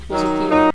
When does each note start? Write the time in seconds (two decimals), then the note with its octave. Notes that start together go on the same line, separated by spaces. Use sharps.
0.11 D#3 F#3 D#4
0.49 A#2 F#3 D#4